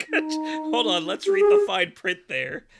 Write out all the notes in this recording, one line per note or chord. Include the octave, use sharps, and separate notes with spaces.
D#4
G4
G#4